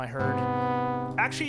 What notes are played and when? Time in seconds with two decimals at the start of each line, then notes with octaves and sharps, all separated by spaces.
0.20 G#2 C3 B3